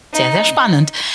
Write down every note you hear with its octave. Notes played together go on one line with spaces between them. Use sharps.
D#4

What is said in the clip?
Sehr, sehr spannend.